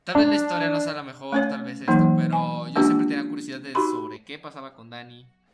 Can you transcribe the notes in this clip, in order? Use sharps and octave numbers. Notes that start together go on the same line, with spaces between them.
D4
A3 C#4 C#5
E3 F#3 A#3 D#4
G#5
G#3 A#3 C#4 D4 F4 G4
D#4 F#4 G4 B5 C6